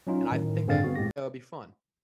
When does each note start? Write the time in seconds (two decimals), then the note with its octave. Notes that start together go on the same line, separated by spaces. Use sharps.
0.07 F#3 C#4 D#4 F4
0.32 A2 D#3
0.67 G2 D3 C4 G#4 F5 A6
0.84 B3 F#4
0.96 A2 G#3 G4 A#6